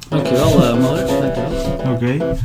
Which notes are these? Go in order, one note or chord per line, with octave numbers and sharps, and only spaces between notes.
C#3
F3
C3 E3
E3 G3
C#3 F3
C3 E3
C#3
C3 E3
C#3 F3
E3 G3
C#3 F3
C3 E3
C#3 F3
E3 G3
C3 E3